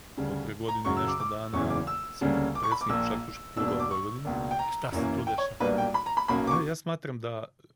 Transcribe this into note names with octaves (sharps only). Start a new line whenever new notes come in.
D2 C#3 G3
A#5
F#2 C#3 F#3 C#6
E6
D6
D6
F#1 E2 C#3 E3 C#6
D6
E6
D2 C#3 G3 A#3 C#4
D6
C#6
B5
D6
A#1 A#2 A#3 E6
E2 B2 A#3 D4 E6
E6
D6
C#6
C#2 B2 A#3 D4
G5
A#5
F#2 E3 A#3 C#4
G5
C#5
B1 A#2 G3 A#3 D4 B4
G5
B5
A#5
B5
B1 B2 A#3 C#4 B5
D6
C#6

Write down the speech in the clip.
od pre godinu i nešto dana, sam predsjednik košarkaškog kluba Vojvodina. Šta se tu dešava? Pa gledaj, ja smatram da